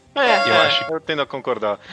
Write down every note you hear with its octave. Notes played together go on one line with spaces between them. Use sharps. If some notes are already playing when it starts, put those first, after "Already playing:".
C#5 F5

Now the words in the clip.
É, Eu é, acho. eu tendo a concordar.